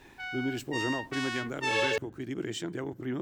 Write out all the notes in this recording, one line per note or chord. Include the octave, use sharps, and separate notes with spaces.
F#5
A#5
F#4
A4 C#5 A5